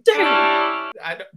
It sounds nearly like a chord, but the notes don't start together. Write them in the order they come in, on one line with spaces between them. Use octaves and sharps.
D4 G3 E4 C#4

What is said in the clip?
Damn. I